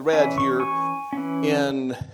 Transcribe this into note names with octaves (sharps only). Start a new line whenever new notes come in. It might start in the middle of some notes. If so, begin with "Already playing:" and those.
E3 C#4 E5 G#5
C#6
G#5 C#6
E3 C#4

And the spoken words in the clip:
read here in,